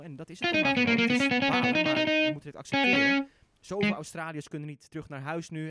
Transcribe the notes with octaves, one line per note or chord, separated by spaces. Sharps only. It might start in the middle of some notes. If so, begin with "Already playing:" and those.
F4
D#4
C#4
B3
A#3
A#3
B3
C#4
B3
C#4
B3
B3
D#4
D#4
D#4
D#4
C#4
B3
C#4
G#3